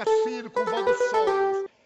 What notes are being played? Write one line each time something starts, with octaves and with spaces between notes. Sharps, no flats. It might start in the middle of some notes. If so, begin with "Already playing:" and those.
A4
B4
A4
G4
B4
B4
A4
G4